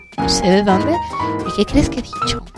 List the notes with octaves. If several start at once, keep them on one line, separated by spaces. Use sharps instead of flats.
E2 C#3 F#3 A#3 G#5
G#5
G#2 E3 G#3 B5
A#5
C#6
G#2 E3 A#3 B5
D#6
D#2 C#3 E3 A#3
D#6
B2 A#3 E6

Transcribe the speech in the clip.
no sé de dónde. ¿Y qué crees que he dicho?